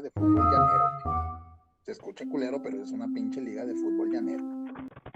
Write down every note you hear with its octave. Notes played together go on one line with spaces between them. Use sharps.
G#2 D#4
F2 F5 D#6 E6
C#3
E2 F#5 D6
C4
C4
E4
C4